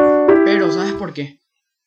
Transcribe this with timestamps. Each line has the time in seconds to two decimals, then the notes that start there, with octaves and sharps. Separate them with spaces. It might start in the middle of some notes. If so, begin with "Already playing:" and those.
Already playing: D4 F#4
0.28 E4 G4